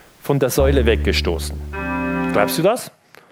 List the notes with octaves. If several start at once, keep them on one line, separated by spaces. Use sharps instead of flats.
D2
F3 G3 C4 D4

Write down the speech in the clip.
von der Säule weggestoßen. Glaubst du das?